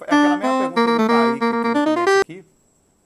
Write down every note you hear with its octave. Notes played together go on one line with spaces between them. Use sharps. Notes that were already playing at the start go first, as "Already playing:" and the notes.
D4
C4
A#3
A#3
A3
A#3
A#3
A#3
A#3
D4
D#4
F4
G4